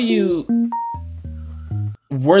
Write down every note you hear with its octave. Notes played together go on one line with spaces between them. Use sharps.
F4
G#1
A#3
A#5
E2
D#2
G#2